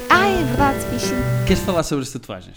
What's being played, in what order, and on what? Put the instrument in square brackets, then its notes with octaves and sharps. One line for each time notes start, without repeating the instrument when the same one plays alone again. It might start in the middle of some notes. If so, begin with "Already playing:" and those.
Already playing: [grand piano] B3
[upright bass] A2 [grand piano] A3
[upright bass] C3
[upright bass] A2 [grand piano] G3
[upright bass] A2
[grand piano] G3
[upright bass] B2
[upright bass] A2 [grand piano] F3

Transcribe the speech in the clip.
Ah, é verdade, fiz sim. Queres falar sobre as tatuagens?